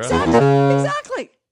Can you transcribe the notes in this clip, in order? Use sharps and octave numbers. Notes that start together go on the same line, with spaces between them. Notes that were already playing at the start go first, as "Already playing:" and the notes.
E2
F#2
E2
A#2
C#3